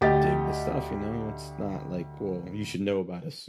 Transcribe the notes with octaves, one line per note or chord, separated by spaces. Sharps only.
D2 G4 D#5 A6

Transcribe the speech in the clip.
dig the stuff. You know, it's not like, well, you should know about us.